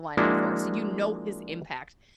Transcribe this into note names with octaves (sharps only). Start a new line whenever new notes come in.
F3 G#3 A#3 D4 E4 F#4